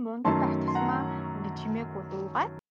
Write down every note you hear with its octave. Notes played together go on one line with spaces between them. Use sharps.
F#2 D#3 A3 C#4 A5 C6
C6
F#5 A#5